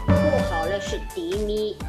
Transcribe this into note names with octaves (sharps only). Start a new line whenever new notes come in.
F#2 F#3 D5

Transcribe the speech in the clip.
不好嘞是敌蜜。